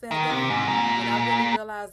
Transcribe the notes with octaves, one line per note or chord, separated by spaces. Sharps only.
D#3
C3
G#2
A#2